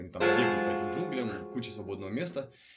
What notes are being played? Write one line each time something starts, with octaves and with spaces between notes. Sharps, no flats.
F#3 G#3 F4 A4 C5